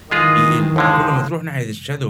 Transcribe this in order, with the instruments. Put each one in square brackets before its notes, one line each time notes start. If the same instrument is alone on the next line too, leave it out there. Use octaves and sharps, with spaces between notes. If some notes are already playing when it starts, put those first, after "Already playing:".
[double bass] D#3 E3 [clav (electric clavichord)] G#3 F4 G#4 [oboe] D#5
[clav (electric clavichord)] D#2 D3 G#3 [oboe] C5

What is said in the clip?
بيقل. كل ما تروح ناحية ال shadow.